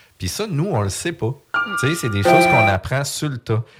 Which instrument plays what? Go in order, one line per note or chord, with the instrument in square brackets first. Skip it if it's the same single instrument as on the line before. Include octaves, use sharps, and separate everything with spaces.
[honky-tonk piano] D6 F6
[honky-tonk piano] F3 E4 [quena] G5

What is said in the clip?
Puis ça, nous, on le sait pas. Tu sais, c'est des choses qu'on apprend sur le tas.